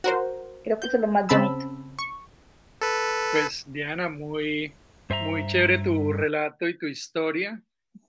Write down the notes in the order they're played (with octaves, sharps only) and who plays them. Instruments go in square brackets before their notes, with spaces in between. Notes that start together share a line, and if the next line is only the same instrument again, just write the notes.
[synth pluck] F#4 A#4 C5
G6
C#3 C4 A5 B5 E6
C#6
[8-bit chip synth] A4 B4
[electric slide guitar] G2 C5 E5 G#5 A#5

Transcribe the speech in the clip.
pues creo que eso es lo más bonito. Pues Diana, muy, muy chévere tu relato y tu historia.